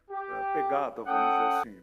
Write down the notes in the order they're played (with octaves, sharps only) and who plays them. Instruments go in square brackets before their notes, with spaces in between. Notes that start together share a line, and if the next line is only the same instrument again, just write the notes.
[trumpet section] G4
C#4 A4 F#5 G5 D#6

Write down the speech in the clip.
é, pegada, vamos dizer assim.